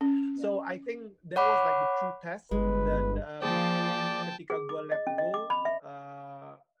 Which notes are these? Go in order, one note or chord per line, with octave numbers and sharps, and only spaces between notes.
C#4
C#5 F#5 B5 D6
G1 G#3 B4
F3 A#3 G#4 C5 D5 G5 A5
G#4
D6
D#5
C#4
D#5
D6
B5
E5